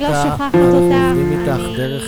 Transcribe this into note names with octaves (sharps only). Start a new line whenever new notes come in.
F3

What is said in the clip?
לא שוכחת אותך. אנחנו עובדים איתך דרך